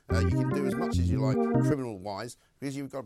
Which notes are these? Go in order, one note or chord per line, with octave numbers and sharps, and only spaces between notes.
F2 G4
C3 D#4
G3 F4
A#3 G4
F2
C3
A#3 G4
C3 D#4